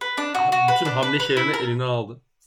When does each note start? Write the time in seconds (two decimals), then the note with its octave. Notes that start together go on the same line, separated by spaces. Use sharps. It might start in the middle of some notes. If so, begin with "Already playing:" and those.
0.01 B4
0.17 D4
0.35 F#4
0.52 F#4
0.68 B4
0.85 D4
1.03 B4
1.20 B4
1.37 E4
1.54 A#4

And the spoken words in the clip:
bütün hamle şeylerini eline aldı.